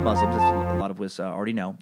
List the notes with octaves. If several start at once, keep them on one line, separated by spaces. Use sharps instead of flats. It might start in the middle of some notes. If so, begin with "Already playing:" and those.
Already playing: F2 F3
A#5
A5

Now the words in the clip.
Muslims, as a lot of us uh, already know.